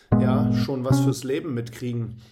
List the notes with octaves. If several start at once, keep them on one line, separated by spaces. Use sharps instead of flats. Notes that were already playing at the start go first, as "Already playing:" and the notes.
G1 A#2 G#3 B3
C3 C#4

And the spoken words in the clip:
ja, schon was fürs Leben mitkriegen.